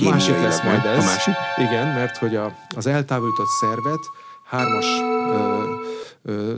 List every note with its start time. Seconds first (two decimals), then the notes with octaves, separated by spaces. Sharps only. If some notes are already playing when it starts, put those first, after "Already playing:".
0.11 C#5 F5 G5 A5
3.18 C#6
4.59 B3 A4 E6 C#7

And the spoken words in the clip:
másik lesz majd ez. A másik? Igen, mert hogy a, az eltávolított szervet hármas ö, ö,